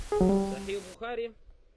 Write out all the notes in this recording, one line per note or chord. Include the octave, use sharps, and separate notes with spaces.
G#4
F#3
G3